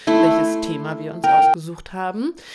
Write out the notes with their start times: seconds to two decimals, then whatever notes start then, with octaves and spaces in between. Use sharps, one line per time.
0.07 A3 E4 C6
1.24 A#4 G5